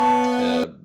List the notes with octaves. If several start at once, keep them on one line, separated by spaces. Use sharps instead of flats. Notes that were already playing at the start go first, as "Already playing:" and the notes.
Already playing: B3 C#5 F5 A5